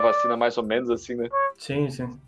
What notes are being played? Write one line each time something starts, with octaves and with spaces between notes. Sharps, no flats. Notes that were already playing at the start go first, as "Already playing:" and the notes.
Already playing: D5
C#5